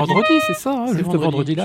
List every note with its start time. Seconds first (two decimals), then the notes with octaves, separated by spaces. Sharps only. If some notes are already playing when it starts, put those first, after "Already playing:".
0.09 A#5
0.15 C6
0.21 D#5